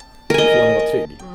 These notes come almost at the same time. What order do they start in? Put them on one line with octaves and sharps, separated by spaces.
A#4 G#5 D#5